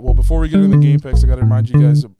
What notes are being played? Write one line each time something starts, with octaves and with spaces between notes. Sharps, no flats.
F#1
G3
D3
A#1
A2
D3